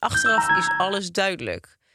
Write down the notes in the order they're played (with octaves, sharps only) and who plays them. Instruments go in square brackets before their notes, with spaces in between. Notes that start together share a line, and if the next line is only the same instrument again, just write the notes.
[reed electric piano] G6
E6
A#5
G#6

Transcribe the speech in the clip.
Achteraf is alles duidelijk.